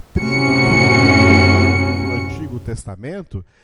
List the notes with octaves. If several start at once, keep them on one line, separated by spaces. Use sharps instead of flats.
F#2 A2 C3 C#4 F#4 C#7